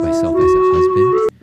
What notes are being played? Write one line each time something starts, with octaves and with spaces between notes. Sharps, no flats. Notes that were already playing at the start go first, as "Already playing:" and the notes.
Already playing: E4
F#4
A4